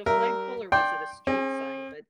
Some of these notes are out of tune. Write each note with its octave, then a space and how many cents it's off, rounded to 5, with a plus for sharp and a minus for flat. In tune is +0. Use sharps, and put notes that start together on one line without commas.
G3 -30 A#4 +0 E5 +0
D5 +0 G5 +0 C6 +20
C4 +45 G#4 +0